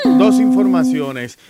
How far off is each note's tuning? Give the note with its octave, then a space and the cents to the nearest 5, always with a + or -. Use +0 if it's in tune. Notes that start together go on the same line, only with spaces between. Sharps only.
C4 -40